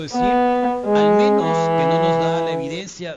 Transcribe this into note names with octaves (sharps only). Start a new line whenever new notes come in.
B3
G#3
E3